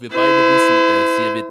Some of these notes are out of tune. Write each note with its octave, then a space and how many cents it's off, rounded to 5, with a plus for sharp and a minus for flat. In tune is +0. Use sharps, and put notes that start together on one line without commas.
E4 +0 C5 -40